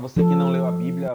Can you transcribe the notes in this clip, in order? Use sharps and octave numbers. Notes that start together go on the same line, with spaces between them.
F3 A4